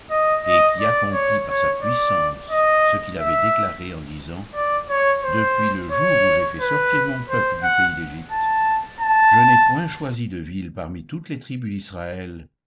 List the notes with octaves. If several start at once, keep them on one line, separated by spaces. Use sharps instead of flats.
D#5
D#5
D5
C#5
C#5
D5
D#5
E5
D5
C#5
C5
C#5
B4
C5
F#5
A5
A5